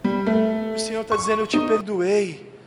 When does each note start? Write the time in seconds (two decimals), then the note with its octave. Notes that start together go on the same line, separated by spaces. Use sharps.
0.04 G3
0.26 A3
1.12 C#6
1.54 D#4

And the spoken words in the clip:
e o Senhor está dizendo: Eu te perdoei,